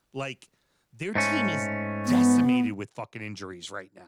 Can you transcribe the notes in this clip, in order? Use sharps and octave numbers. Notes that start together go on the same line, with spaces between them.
G#2 A3 C#4
B3